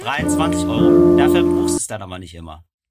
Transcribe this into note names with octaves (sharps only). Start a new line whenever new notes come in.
F2 F3 D4
F2 F3 A3 D4 F4